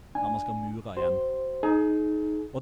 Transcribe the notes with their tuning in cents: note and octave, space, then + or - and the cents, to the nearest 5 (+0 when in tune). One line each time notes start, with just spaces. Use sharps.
D4 +0 G#5 +0
F#4 +40 C5 +0
D#4 +0 G#4 +35